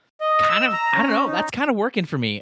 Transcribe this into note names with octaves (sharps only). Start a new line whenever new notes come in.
D#5
E6
A#5
C#4
D#4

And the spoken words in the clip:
kind of I don't know. That's kind of working for me.